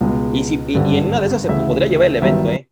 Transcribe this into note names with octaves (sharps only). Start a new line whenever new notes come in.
C#2 B2 G#3
G#1 G2 D3 G3
D2 C#3 E3 E5
G1 G2 D#3 F#3 E5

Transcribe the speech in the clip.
y, si, y, en una de esas se podría llevar el evento, ¿eh?